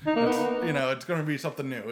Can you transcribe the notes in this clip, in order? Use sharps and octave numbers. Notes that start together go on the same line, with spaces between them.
D#4
A#3
B3